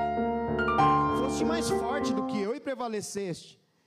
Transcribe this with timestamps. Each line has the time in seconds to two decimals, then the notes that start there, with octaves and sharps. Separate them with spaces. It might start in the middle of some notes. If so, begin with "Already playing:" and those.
Already playing: D2 F5 A#5
0.17 A#3
0.48 D2
0.59 F6
0.68 D6
0.78 D3 G5 C6
1.09 D2
1.40 A#3
1.70 G4
2.01 C4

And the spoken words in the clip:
Foste mais forte do que eu e prevaleceste.